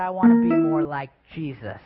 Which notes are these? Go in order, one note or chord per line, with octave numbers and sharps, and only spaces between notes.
A#3
E4